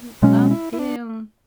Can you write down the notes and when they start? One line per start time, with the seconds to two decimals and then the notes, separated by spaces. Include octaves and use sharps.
0.22 B2 F#3 G#3 C#4
0.51 E4
0.73 E4
0.79 D4